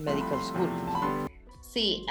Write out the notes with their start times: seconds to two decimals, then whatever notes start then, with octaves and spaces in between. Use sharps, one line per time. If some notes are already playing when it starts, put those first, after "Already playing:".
0.07 C2 C3 F3 A3 C6
0.21 B5
0.33 C6
0.54 E2 C3 F3 A3
0.88 A5
0.95 B5
1.02 D3 G3 B3 C6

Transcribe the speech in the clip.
Medical School. Sí,